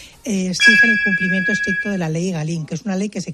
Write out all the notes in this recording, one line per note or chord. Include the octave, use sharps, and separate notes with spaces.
G#6 D7 E7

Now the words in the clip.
Eh, exigen el cumplimiento estricto de la ley Galín, que es una ley que se